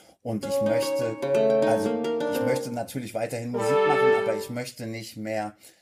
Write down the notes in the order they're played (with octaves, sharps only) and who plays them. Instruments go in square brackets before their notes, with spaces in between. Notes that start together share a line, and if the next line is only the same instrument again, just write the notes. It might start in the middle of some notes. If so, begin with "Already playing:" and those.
[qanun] C#4
D#4
C#5
C#5
C#3
A3
G5
D#4
A#3
A#4
D4
C4
[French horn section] G3 A4